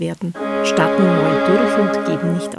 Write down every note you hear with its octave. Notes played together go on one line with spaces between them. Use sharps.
G#3 C#4